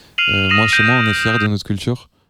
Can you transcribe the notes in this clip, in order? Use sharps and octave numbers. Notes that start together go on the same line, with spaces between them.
F6 C7 D#7 F7 F#7
D#6 A#6 C7 D#7 E7 F#7
G6 A#6 C7 D7 D#7 F#7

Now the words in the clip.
euh, moi chez moi on est fier de notre culture.